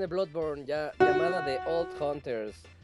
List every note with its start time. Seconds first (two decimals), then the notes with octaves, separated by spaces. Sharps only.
1.00 F#4